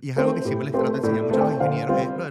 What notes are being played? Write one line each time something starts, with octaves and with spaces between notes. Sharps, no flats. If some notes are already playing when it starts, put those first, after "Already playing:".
A3 C4
A2 G4
A3 C4 G4 C5
A2 A4 D5
A4 D5
A3 C4
D5 G5
D3 C5 F5
G3 C4 F4